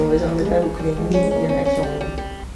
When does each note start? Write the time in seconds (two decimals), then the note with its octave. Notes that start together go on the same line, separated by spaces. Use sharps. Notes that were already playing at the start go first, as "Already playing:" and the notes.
Already playing: A#3
0.10 G3
0.28 D#2
0.41 G3
0.45 C#3 G#3
0.62 C#3
0.79 G3
0.97 D#2 G#3
1.10 G3 C#4
1.23 G#3
1.31 A#3 C#4
1.49 C4 C#4
1.65 C#4
1.83 G3
2.01 G3
2.18 G3